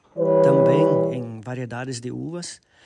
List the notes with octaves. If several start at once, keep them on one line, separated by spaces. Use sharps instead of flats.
E3 G3 B4 C#5